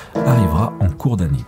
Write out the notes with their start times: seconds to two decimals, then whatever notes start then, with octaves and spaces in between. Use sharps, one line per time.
0.15 E3 A3 E4 A#4 D5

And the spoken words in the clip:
arrivera en cours d'année.